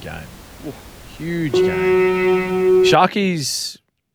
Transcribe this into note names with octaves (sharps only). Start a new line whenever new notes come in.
F#3 F#4